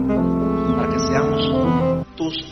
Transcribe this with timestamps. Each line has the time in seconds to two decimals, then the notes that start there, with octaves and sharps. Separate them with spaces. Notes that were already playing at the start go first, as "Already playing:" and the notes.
Already playing: C2 C3
0.08 G#3
0.16 F3 A3
0.41 G#3
0.66 E2
0.89 F1
1.14 D3
1.39 F1
1.53 C4
1.63 E3 B3
1.80 C4